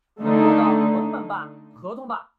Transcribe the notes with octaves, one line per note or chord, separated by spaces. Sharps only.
D3 A3 D#4